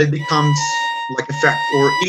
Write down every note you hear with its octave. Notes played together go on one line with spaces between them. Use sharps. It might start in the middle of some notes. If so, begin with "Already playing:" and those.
B5
A#5
A#5
B5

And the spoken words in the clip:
it becomes like a fact, or it